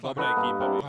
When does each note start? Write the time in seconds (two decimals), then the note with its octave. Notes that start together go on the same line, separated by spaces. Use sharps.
0.17 F#4 A4 B4 D#5
0.36 G2 B2 A#3
0.60 C3 A#3 D4 E4